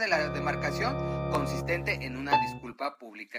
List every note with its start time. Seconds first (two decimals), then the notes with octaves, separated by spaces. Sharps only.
0.11 C#2 F3 D#5 D6
2.33 B2 A5